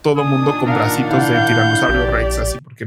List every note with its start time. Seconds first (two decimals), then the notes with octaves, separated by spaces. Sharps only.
0.17 A#2 D#3 D4 G#5 D#6
0.66 A#4 F5 F#5
1.11 E4 G6
1.89 A#1 G4 D5